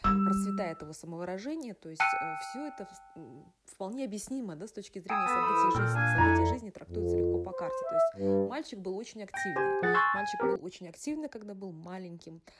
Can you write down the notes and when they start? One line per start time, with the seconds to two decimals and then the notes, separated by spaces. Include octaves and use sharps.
0.04 G3 E6
2.00 G5 A5 E6 F#6 C#7 D#7
5.10 G5 G#5 D#6 E6
5.26 B3 A4
5.43 E3 C5 B5
5.75 A#2 C4 G5 E6 F6
5.95 D4 F5 G#5
6.18 F2 E4 A4 D5 A#5
6.90 F2
7.53 C5
7.85 E5
8.17 G2
9.34 G5 A#6
9.56 G4 C5 G#5
9.82 F3 G#4 F#5 A6
9.94 G#5 C6 C#6 E6 F#6 A6
10.16 G#5
10.40 C4 G4 A#4